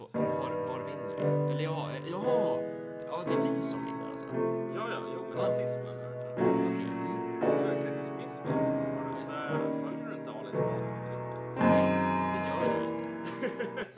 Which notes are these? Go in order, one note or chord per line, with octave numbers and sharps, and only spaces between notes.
G2 D#3 G3 B3
D3 G3 B3
E3 G#3 B3
C3 E3 A3 C#4 E4
C3 F3 A3
B2 G#3 B3
A#2 F#3 A3 C#4 F#4
C#3 E3 A3 D4 F#4
E2 C3 D#3 G#3 C#4
D#3 G3 A#3 C#4
E2 B2 F#3 A3
F#2 D#3 G#3 C4
E3 G3 A#3